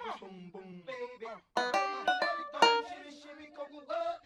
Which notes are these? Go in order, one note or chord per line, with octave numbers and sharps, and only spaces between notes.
B3
G4
F#5
D5
A#4